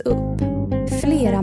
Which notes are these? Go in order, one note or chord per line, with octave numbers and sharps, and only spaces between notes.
G#1 C4
G2 C#4
G#1 C4
C4
G#1 C#4
A#3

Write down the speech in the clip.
upp. Flera